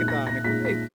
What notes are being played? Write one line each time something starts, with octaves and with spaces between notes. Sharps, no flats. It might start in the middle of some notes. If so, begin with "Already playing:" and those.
Already playing: A#2 G#3 D#4 F#6
A#6
A#6
A#2 G#3 D#4 B6
B6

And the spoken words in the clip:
את הנקודה,